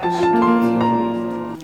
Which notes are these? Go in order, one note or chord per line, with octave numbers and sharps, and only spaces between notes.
F3 A5
F4 A5
A#3
C6
A#3
A#2
A#2 A#5
A#2